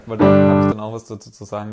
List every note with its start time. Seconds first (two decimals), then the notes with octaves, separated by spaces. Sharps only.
0.19 G2 D3 G3 D4